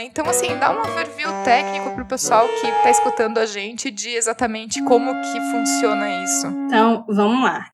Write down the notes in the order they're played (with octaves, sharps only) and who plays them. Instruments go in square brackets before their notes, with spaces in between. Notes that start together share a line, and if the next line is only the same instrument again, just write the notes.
[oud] F#3 B4 [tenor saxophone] B3
[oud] C4 D4 E4
[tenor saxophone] C#5
[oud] A#3 E4
[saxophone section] G3
D3 F#3 B3
A4 A#4
[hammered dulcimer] G#5
[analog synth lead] C#4 [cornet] F5